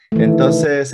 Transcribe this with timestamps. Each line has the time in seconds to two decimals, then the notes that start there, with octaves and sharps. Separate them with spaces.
0.12 A3
0.16 E3
0.19 D#3